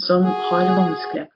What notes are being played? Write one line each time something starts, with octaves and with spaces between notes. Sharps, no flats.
F#4 G#4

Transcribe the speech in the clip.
som har vanskelighet